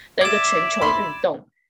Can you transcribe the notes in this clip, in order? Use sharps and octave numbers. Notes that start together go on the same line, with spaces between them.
D5 E5 G#6 E7
B5 C6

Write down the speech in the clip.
的一个全球运动。